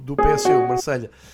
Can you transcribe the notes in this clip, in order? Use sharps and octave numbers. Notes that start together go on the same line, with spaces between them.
G#4
F#4